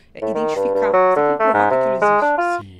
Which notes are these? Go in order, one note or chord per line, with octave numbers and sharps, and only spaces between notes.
A2
D#3
G2
G2
F#3
D3
A3
G#2
C3
G#3
D4
F4